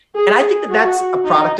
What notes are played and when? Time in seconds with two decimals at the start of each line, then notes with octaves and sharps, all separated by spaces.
0.16 G#4
0.71 F#4
1.25 D#4